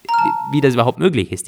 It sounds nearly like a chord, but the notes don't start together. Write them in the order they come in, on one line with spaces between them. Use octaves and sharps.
A#5 F6 A5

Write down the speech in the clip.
wie, das überhaupt möglich ist.